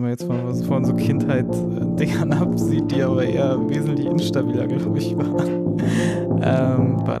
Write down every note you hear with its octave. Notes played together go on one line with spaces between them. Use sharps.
F3
F3
A#1
A#1
A#1
A2
A#1
A#1
F3
F3
A#1
A#1
A2
A#1
A#1
A2
D4
F3
A2
F3
D4
A3
F3
D4
F3
A2
D4
A2
F3
A2
F3
D4
F3
F3
A1
A1
F3
F3
A1
A1
A1
A1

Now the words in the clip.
man jetzt mal von so Kindheit-Dingern absieht, die aber eher wesentlich instabiler, glaube ich, waren. Ähm, war